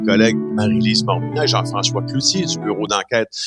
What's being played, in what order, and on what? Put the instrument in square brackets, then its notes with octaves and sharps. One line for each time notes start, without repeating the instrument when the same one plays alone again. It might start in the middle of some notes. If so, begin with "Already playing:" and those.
Already playing: [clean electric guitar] A3 E4
D3
D3 F#4
A3
B2
B2
D4 A4
A4
B2 G#4
E4
D4
B2
D4
D4
E3 E4
G#4
B3
F#4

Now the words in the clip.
collègues Marie-Lise Mormina et Jean-François Cloutier du bureau d'enquête,